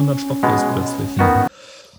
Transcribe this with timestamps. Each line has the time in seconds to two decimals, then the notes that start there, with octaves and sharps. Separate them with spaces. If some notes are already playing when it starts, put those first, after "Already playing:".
Already playing: C#4
0.43 B2 G#3 B3
1.19 D#3 B3 F#4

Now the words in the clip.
Und dann stockte es plötzlich. Mhm.